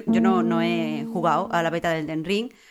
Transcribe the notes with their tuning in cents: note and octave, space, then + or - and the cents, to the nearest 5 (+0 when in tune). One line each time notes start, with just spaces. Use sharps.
A#3 -40